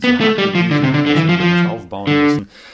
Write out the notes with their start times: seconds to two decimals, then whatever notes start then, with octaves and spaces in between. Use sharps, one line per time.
0.04 B3
0.21 A3
0.38 G3
0.55 F3
0.71 D3
0.84 C3
0.94 D3
1.06 D3
1.16 E3
1.29 F3
1.40 F3
2.07 D3